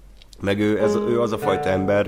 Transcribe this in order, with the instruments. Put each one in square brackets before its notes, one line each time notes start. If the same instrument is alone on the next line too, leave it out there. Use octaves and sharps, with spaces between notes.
[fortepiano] G#3
[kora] D3